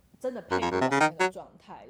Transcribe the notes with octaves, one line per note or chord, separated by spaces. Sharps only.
F#2
F2
F#2
C3
C#3
D#3
F#3